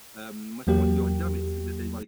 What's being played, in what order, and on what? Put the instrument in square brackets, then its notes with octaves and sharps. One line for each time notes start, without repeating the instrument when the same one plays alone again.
[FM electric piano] E2 F#3 A#3 G4